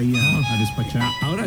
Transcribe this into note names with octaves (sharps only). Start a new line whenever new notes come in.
D#6
G#5
B5